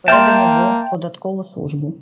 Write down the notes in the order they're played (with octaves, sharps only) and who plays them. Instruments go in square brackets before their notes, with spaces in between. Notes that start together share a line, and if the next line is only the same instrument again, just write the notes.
[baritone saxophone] A#3 [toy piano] E5 C6 [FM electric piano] G5 [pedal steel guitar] A5 F6